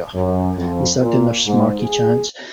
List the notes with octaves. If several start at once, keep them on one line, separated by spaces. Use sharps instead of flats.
F#2
F2
A#2
G#2
G#4